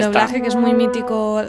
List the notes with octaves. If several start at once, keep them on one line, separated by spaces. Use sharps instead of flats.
B3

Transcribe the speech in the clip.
está. doblaje que es muy mítico